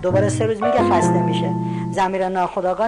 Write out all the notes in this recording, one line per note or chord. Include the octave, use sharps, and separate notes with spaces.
G#2 B2 D#4
D5 E5 F#5 C#6
G2 G#3 B3 C4 F4 C6
B2 F3 G#3 E4 A5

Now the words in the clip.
دوباره سه روز میگه خسته میشه. زمیر ناخداگاه